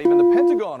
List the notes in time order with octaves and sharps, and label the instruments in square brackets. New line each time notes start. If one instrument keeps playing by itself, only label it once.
[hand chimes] F4